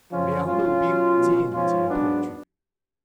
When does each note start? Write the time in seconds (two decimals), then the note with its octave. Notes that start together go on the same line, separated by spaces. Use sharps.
0.11 F#2 C#3 F3 C#4 F4
0.47 A2 F#3 C#4 F4
0.82 B2 F#3
1.18 B2 F#3
1.52 G#2 F3 C#4 F4
1.88 G#2 F#3 B3 D4